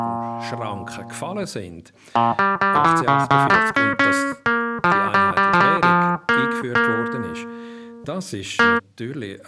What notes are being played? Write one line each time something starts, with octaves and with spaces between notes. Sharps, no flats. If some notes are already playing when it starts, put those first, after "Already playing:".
Already playing: A#2
A#2
G3
G3
D3
E3
C#3
C#3
G3
A3
C#4
C#4
A#3
F3
G3
G3
G3
F3
G3
F3
A#3
A#3
A#3